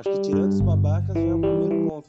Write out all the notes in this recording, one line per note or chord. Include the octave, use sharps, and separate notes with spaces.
G3
G2
G1
G1
E3
G3
E3